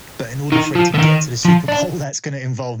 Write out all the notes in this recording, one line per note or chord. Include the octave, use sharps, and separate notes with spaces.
D#3
F3
D3
D#3
F3
D4